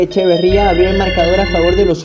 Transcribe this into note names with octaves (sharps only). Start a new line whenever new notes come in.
D#5
G#1 F#2 F3 D#5
D#5
C#5
F4
F4